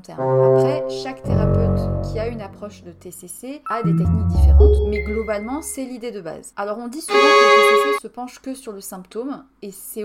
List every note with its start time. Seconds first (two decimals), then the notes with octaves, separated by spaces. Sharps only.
0.19 C3
1.26 F#1
3.66 E6
3.84 E3
4.05 F2
4.35 C#2
4.60 G#4
4.96 C7
7.10 G#4 C#5